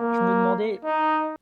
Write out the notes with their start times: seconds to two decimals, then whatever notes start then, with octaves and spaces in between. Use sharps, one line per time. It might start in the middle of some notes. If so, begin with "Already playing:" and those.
Already playing: A#3
0.85 D#4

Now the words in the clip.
je me demandais